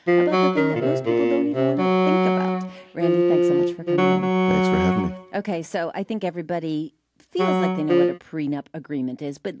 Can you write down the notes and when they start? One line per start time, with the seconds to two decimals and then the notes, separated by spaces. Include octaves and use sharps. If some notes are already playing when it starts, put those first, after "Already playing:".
0.07 F3
0.32 F#3
0.56 D#3
0.75 A#2
0.81 C3
1.06 A#2
1.54 C3
1.78 F#3
3.01 F3
3.87 F3
3.98 F#3
4.23 F#3
7.39 F#3
7.89 F3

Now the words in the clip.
about the thing that most people don't even want to think about. Randy, thanks so much for coming in. Thanks for having me. Okay, so I think everybody feels like they know what a prenup agreement is, but